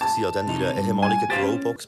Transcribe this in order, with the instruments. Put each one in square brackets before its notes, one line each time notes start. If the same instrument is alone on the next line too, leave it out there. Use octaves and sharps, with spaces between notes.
[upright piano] A5
[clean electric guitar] C3 D#4
G2
[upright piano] G#5
[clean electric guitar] G4 C5 F5 [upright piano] A6
[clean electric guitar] C#4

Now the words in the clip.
gewesen. Ich habe dann in einer ehemaligen Growbox